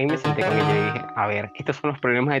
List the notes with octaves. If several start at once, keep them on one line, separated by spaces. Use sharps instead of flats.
C3
D3
F#3
D#3
D3
D#3